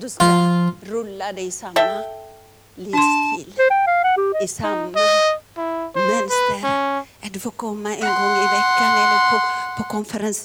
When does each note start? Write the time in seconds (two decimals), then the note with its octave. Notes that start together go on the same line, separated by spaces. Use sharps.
0.20 F3 F4
1.76 A4 E5 G5
2.93 D4 A5 C6
3.59 C5
3.71 G5
3.87 F5
4.04 F#5
4.17 G4
4.34 D#5
4.64 D#4
4.96 D#5
5.57 E4
5.95 C5
6.29 B4
6.64 C#4
8.01 F#5 C6